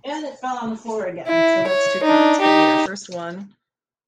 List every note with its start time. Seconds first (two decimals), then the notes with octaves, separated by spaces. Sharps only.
1.27 E4
1.67 C#5
2.03 D4 D#4
2.40 D#4 G4